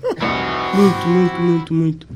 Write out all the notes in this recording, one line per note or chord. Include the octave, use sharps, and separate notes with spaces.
F1 C2 C4 E4 F#4 F#5
D6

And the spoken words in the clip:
Muito, muito, muito, muito.